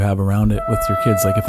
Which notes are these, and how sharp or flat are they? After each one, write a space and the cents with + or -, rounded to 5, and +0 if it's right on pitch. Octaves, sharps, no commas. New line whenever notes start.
E5 +0